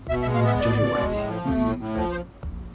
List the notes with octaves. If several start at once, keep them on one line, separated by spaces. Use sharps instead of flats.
B2 E5
E5
G#3
F5
B3 E5
B2 D5
B2
G#3
A2
F3
A3
A2
A2
F3
C5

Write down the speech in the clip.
嗯，就这个问题嗯。